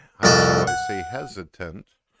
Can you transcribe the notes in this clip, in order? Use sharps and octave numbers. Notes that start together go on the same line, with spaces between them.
C2 F2 D5 D#5 A5 D6
F#5